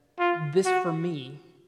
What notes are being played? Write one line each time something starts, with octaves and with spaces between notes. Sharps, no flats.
F4
F#4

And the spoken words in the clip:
this for me